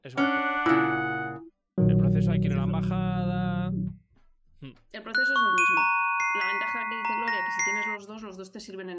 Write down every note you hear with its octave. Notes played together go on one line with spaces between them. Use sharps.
C#4 D4 F#5
A#2 C#3 E4 F4
A#1 A#2 D#3 F#3
F#6
C#6
D#7
A#5
C7
B6
A#5
A#6
C7